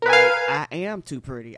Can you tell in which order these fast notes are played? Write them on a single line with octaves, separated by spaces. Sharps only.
A#4 B4 G#5 F5